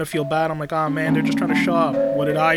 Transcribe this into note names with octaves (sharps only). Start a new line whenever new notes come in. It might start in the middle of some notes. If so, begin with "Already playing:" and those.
E5
C#4
D#3 A3 A#3 C4 C#4
G3 A#3 C#4
C5 C#5 E5
C5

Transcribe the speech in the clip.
of feel bad. I'm like, oh man, they're just trying to shop. What did I